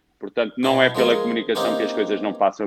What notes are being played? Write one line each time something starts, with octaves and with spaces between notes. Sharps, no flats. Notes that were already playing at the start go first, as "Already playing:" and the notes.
B2 E4 A5
F3 G#3 G#4 A#4
E3 A#3 C4 C#4 D#4 G4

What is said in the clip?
Portanto, não é pela comunicação que as coisas não passam.